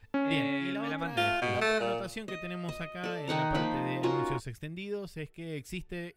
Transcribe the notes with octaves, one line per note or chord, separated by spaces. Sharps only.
C#4
F4
B2
A3
A#2
D#5
D#5
A4 D5
D#3 D#4 F#5 A#5
F3 A#3 F4 B5
C#4 F4 F#4 A#4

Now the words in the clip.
Bien, Eh, y la, me otra, la mandé, sí. la otra anotación que tenemos acá en la parte de anuncios extendidos es que existe